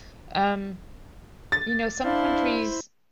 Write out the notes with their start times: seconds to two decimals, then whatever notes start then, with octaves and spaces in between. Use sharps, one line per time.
1.52 A6
2.04 D4 E4 C5 F5